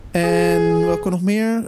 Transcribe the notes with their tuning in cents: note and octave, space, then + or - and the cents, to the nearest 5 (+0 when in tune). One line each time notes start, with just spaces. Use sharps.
G#4 +15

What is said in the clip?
En welke nog meer?